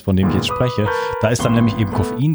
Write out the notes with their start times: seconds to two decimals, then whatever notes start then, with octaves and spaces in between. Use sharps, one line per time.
0.22 F#2 A#2 D#3 G#3 B3
0.49 B4 D6 D#6
0.86 A#4 B4 A5 C#6 G6
1.39 G#1 A#2 B3 C6 C#6 G7
1.92 A3 B3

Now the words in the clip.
von dem ich jetzt spreche. Da ist dann nämlich eben Koffein